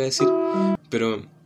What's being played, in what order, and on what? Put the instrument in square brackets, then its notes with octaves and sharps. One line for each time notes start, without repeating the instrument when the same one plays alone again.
[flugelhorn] E4 [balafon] F#4
[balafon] G3